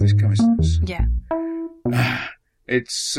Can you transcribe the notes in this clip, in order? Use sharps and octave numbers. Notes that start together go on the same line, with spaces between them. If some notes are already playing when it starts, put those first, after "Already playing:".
G#2
A#3
E2
A#1
E4
B2